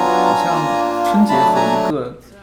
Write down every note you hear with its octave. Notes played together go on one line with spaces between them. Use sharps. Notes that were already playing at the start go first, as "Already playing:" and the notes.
Already playing: F#3 B3 D4 F4 G#5 A#5
A#3 D4 F4
F#3 A3 D4 A5 B5
G#5 A#5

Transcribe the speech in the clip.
好像春节和一个